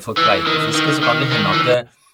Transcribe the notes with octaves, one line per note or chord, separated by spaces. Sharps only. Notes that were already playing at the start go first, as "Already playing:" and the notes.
E3
D#3
D#3
D#3
D#3
E3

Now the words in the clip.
for kveitefiske, så kan det hende at eh,